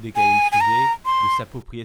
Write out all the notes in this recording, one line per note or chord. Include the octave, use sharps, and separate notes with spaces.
G#5
G#5
A#5
C6